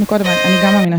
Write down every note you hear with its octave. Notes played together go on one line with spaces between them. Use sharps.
C5 D#5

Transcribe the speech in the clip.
מקודם, אני גם מאמינה